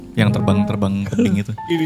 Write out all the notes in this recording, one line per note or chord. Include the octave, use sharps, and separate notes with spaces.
E3
A#2
G#3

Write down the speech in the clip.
yang terbang-terbang tebing itu.